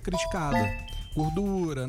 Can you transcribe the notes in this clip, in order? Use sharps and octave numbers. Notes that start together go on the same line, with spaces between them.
E5 B5
A#3 C5 F5 A5 A6 B6
E7
G7
G5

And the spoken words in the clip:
criticada. Gordura,